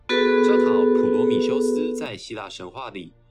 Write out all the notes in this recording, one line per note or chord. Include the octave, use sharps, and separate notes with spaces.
B3 F#4 G#4 A4 B4